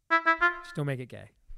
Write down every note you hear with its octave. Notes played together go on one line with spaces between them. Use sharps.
E4
E4
F4